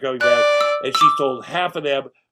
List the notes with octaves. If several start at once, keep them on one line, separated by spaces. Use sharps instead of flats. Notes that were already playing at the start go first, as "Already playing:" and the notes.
D5 F#6
E6
E6
D6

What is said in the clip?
coming back, and she's told half of them